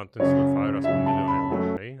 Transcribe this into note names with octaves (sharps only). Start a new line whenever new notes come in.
F#2 C#3 F#3 C#5
F#2 C#3 F#3 E5
A5
B5
F#2 F#3 A3